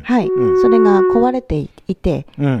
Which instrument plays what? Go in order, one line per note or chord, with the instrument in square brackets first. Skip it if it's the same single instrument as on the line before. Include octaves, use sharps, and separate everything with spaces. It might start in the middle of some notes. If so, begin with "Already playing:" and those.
[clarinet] F#4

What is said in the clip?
はい、うん。それが壊れていて、うん。